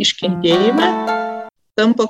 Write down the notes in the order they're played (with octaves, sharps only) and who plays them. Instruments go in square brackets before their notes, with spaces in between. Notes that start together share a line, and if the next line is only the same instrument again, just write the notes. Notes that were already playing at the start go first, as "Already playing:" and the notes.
[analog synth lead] F3
[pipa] C3 F#4 G4 [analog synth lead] G3
[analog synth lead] A3 [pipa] E4 F#4 A4
[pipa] A4 F5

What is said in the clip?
iškentėjime, tampa